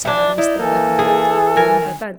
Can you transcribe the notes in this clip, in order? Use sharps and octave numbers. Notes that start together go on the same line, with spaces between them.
E3 D4
D#4 E4 D5
E3 A#3 A4
G#4
A#4 G#5